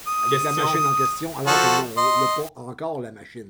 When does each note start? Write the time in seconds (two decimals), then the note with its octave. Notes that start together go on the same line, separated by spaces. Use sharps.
0.07 D#6
1.47 F3 F#4 A4
1.97 D#5 C6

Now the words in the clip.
avec la machine en question, alors que non, on n'a pas encore la machine.